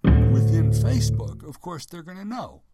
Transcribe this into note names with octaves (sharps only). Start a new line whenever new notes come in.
D2 A2